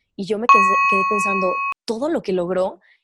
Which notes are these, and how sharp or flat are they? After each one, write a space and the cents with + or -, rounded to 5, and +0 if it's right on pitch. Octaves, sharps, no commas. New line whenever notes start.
C#6 -10